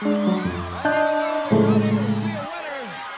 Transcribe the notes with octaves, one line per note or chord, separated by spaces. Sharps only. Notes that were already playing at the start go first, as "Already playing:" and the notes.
G#3 D4
F#3
F2
D4 D#5 A5 F#6 G6
A2 C#3 F3 G#3 A3